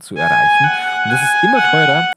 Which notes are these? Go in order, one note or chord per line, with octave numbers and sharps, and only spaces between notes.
G#5
F#5
G#5
F#5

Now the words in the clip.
zu erreichen. Und das ist immer teurer